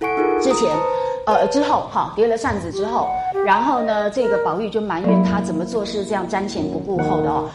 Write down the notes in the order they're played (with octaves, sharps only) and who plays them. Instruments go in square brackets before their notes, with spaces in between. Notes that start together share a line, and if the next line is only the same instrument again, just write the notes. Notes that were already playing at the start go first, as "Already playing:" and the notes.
[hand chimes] E4 A4 F#5 G#5 C#6 D7
D#4 F4 G#4 A#4
A#5 D#6
B4 C5 A5 A#5
B4 C#5 A5
[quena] G4
F#5
G4
A#5
D#5
A#4
[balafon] F#3 D5 [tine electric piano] A#3 E4
[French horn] F#2
[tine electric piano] D#2 F#5 [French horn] D#3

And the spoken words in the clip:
之前。呃，之后哈叠了扇子之后，然后呢，这个宝玉就埋怨他怎么做事这样瞻前不顾后的哦。